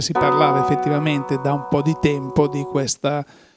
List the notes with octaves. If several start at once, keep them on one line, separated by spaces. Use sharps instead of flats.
F#3 B3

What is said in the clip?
si parlava effettivamente da un po' di tempo di questa